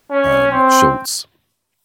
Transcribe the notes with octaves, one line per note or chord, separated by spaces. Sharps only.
C#4
C4